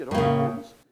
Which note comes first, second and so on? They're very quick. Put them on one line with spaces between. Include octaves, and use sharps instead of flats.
A2 A#3 C#3